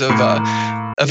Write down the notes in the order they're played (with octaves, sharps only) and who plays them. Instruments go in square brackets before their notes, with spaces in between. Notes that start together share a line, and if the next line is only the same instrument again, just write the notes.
[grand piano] A2 [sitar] A#3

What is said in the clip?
of uh, of